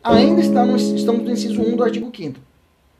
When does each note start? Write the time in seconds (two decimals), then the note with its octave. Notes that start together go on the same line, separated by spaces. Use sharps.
0.09 G#3 C#4 E4 G#4 C#5
1.59 G3 B3 E4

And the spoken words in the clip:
Ainda estamos no inciso 1 do artigo 5